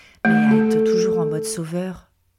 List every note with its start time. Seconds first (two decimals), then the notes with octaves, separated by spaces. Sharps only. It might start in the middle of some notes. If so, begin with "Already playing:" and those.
0.25 A3
0.51 A4